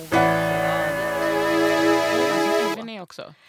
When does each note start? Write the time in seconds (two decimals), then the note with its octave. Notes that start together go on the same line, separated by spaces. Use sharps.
0.12 A1 E3 D5 F#5
0.96 E4 G#4